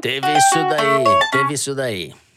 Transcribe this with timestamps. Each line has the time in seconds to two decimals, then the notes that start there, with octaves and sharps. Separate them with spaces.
0.23 F#4
0.35 G5
0.52 F#4
0.78 A3
1.05 C#5
1.21 A5
1.32 C#4